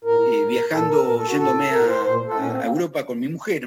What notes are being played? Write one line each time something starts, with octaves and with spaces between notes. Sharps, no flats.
A2 A#4
A2
A#2 A4
A#4
A#2 A#4
A4
F#4
A2 A4
A2 A#4
C5
A#2 C5
A4
A#2 C#4
C4
A#3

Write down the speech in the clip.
eh, viajando, yéndome a, Europa con mi mujer.